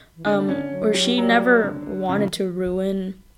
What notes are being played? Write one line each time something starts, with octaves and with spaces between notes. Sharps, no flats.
E3
D3 D4
C#4
F#3
G3
F#3 G3
D3
C#3 E3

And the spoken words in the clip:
um where she never wanted to ruin